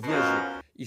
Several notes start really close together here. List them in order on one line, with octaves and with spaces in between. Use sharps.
B2 D#3 F#2 F3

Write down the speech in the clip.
wieży i